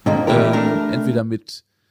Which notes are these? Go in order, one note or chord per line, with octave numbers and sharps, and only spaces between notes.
G#2 D3 D#3 F3 A#3
E3 A3 E4 G4 A#4
A3 D4 A#4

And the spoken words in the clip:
äh, entweder mit